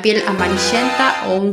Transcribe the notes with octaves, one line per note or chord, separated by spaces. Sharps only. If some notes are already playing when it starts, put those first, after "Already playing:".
F4 C5
F2 G3 D#5 G5 D#6 F6
F4 B4 G5 G#5 F#6
D#5 F5 G5 A5 D#6 E6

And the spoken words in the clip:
piel amarillenta o un